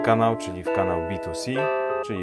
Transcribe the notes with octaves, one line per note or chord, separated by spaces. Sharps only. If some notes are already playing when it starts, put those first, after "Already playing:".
Already playing: D4 F4 A4 E5
E4 B4 E5 A5
G4 C5 E5 A5